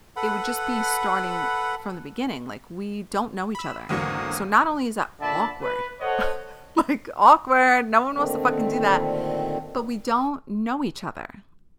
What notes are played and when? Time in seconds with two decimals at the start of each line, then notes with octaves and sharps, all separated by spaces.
0.16 A4 B4 F#5 B5
3.55 B5 E6
3.89 G#1 E2 D3 F#3 A#3 C#6 D#6
5.20 A#2 D3 D5 E5 A5 B5
5.61 B4
6.00 A4 C5 C#5 D#5 F#5
8.14 A#2 D3 D#3 A3 C4